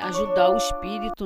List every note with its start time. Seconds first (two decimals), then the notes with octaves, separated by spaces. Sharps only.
0.02 D4
0.14 C#5
0.25 D4
0.37 F4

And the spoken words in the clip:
ajudar o espírito